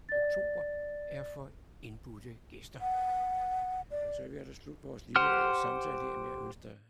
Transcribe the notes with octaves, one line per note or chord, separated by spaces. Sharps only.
D5 A6
F#5
D5
G4 C5 F#5 C6 F6